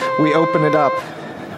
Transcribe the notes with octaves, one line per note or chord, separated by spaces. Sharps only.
C5